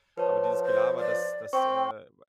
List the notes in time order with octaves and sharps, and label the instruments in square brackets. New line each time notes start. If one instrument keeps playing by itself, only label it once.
[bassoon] F3 [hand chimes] B4 C#5 [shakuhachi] A5
[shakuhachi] C5
D5
[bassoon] C4 [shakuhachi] G5 [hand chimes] C#6